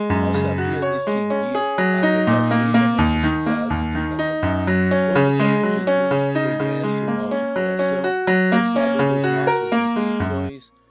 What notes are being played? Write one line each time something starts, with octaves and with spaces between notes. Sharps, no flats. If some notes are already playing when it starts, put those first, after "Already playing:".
Already playing: G#3
F#2
C#3
F#4
C#5
G#3
C#4
G#4
F#3
D#4
A#2
A#3
A#3
D#2
D#3
A#3
D#2
D#3
D#4
F#2
F#3
C#4
C#3
G#3
F#3
C#4
C#3
D#4
C#3
G#3
A#3
C#4
F#3
C#4
F#4
F#3
A#3
C#4
C#3
F#4
A#4
A#3
G#3
F#2